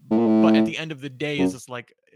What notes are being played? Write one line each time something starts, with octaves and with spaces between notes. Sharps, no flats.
A2
A#2
A2
F#2